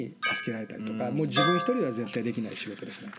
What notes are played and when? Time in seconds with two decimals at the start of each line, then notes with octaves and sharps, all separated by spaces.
0.23 D#6 G6 G#6 C#7 D7 F#7
1.36 C5 F5 D6 D#6 G#6